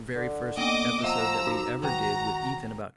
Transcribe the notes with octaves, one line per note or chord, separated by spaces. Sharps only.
D3
D3 A#3 B3 D#5 D6 D#6
F3 E5 F#5 A#5 D6 E6
D#4 F#4
D#3 F#4 G5 A#5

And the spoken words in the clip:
very first episode that we ever did with Ethan about